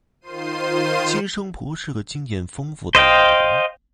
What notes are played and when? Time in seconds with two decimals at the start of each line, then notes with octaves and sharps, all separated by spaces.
0.21 D#3 F4 C5 C6 C7 D#7
2.95 C5 D#5 F5 G5